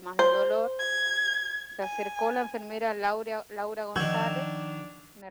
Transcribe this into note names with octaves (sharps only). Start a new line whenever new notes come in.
C5
G#6
G#5
D#3 F3 D4 F#4 E6 G6 G#6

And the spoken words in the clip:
más de dolor. Se acercó la enfermera Laura, Laura González, me